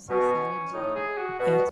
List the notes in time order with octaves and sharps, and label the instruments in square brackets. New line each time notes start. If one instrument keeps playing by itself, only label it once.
[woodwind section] B2 [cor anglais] C#4
[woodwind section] A2 [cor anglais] D#4
[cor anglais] G#4
F#4
[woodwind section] B2 [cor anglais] F#4